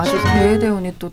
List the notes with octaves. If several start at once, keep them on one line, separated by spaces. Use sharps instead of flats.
C#4
G#3
F#3
G#4